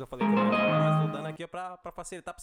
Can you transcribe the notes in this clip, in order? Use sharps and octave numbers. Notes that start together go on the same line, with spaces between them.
G#3 A#4
A#2 C5
G#3 D#5
D#3